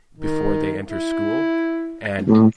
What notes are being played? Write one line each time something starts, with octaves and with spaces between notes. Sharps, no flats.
D#3
E4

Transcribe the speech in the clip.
before they enter school. And mm-hmm.